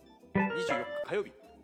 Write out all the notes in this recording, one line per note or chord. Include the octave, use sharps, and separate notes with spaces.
G3 B4 A5
A#4
C#5 D5 F5 B5 E6
D5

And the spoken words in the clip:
24日火曜日、